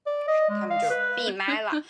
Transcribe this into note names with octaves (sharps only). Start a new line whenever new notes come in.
D5
D#5
G#3
F5
B4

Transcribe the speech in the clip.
他们就闭麦了，